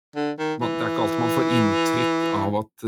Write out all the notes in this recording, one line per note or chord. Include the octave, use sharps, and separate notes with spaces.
D3
D#3
E3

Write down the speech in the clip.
det er ikke alltid man får inntrykk av at